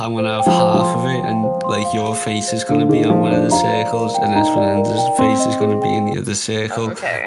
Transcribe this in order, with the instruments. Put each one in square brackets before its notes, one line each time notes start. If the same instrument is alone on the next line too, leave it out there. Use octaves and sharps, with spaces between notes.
[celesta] C5
G5
[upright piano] F3
[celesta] C5
[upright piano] F3
[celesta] C6
C5
G5
C5
C6
F5
G#4
F4
C5
[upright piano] D3 [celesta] F5
[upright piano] D#3 [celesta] G#4
[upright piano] F3 [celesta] F4
[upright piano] D4 [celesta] C5
[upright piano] F4 [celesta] A#5
[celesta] D5
A#4
G5
[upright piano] D#4 [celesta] A#5
[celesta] D5
A#4
G5
[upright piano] C4 [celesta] C6
[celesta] D#5
G#4
G5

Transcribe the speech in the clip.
I'm gonna have half of it, and like your face is gonna be on one of the circles, and Esperanza's face is gonna be in the other circle, Okay.